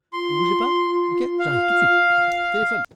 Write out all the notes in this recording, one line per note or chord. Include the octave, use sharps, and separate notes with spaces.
F4 C6
F5